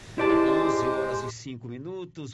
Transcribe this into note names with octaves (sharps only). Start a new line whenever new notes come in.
G#3 E4 G4 C5 D5 A5